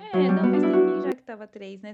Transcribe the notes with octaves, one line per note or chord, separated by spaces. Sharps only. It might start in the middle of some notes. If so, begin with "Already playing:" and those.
F#3
G3
B3
D4
E4
F#4